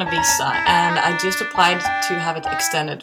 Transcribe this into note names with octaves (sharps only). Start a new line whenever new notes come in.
C#4 A5
C#4 A#5
A5
E4 A5
D4 A#5
D4
D#4
D4
D4 A5
G5
D#4 G5
E4